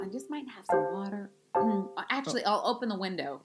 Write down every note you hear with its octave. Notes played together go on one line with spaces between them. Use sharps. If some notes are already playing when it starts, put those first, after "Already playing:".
Already playing: G4
G4 C5 F5 A5
G4 C5 F5 A5